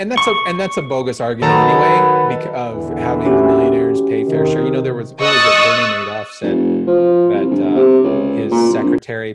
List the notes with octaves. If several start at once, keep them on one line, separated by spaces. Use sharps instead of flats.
C#6
D#3 F#3 A4 B4 A5 A#5
E2 D3 E3
C#4 F#4 G4
C3 D#3
D#5 C#6 D#6 E6 F#6 A6
F1
F3
C2
G1
C3
C#2
A#2
C2
A#1